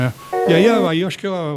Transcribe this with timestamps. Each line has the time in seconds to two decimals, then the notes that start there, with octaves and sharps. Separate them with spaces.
0.18 C#6
0.33 F#4 A#4
0.46 G2 B4 D#5
0.63 A#3 C4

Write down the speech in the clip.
é, é. E aí, aí eu acho que a,